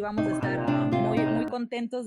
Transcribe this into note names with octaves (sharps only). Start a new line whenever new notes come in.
C3 D#4
C3 D#4
C3 D4
C3 F4
C3 D#4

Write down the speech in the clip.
vamos a estar muy, muy contentos